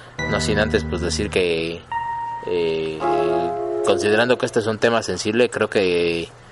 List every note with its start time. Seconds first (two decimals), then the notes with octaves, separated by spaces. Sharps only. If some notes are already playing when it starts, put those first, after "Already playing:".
0.19 D#2 B4 B6
1.92 A#5
3.00 F4 G#4 C#5 E5 F5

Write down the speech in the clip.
No sin antes pues decir que eh, considerando que este es un tema sensible, creo que